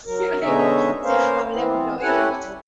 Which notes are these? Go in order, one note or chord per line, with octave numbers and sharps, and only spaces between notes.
F#3 A#4
B2 D3 G#3 C#4 D#4 E5
A#3 B3 C#4 A#4 C5 F5
E3 B3 C4
C#4 E4 G4 A4 F#5 G#5
G3